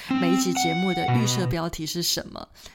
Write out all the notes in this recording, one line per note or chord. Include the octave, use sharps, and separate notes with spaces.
C4
F#5
B2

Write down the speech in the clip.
每一集节目的预设标题是什么。